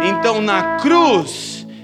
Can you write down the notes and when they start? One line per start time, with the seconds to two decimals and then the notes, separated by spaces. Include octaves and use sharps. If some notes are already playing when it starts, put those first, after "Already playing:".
Already playing: E4
0.50 E4
0.90 C#4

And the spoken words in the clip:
Então, na cruz,